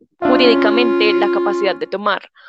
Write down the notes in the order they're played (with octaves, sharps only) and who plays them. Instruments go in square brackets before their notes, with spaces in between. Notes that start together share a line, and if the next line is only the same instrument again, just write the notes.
[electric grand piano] D4 E5 F5 [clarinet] F4
[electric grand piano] C#4